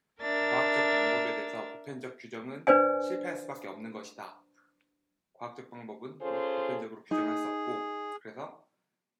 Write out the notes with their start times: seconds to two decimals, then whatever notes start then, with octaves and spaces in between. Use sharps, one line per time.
0.22 D4 A#4 E5 A6
2.67 D4 B4 C5 D5 G#5
6.22 C#4 F4 G#4 A4 C5
7.11 D#4 G#4